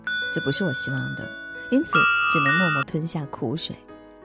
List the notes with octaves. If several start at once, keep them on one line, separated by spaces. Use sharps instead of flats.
F#6
D6 D#6 F6 E7
F#6 A#6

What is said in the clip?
这不是我希望的，因此只能默默吞下苦水。